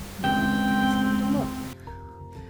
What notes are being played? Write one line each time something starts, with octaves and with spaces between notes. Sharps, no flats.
C#2 C4 G5